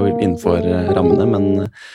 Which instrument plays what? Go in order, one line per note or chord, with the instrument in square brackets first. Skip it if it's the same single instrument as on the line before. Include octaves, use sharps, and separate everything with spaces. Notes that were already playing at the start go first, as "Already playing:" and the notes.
Already playing: [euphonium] A#3
[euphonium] A3 [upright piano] G#4
[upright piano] G#4
[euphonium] G#3
[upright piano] G4
G#4
[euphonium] G#3 [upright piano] G4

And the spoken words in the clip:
jo innenfor rammene, men